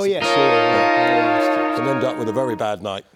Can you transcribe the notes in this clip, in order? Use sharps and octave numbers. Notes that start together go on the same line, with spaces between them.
D#4 F4 A#4 C#5 A5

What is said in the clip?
oh yes, yeah, yeah, yeah, Yeah. Oh, yeah. I was- I was- Can end up with a very bad night.